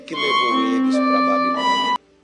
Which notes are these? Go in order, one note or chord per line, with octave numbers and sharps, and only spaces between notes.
C6 C#6
C4
D5
B5